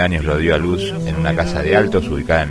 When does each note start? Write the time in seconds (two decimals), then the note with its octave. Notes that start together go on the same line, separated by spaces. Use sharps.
0.17 E3
0.40 G3
0.53 F3
0.65 G3
0.89 E3
1.13 E3
1.38 F3
1.62 G3
1.80 A3
1.99 B3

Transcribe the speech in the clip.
años lo dio a luz en una casa de altos ubicada en